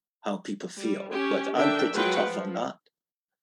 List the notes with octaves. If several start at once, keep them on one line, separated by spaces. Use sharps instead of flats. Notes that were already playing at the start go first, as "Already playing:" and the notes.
G3
C#4 G4
D3 D4 A#4 E5 G5
F#3 G#3 F4 B4 F#5 G5
F3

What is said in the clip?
how people feel. But I'm pretty tough on that.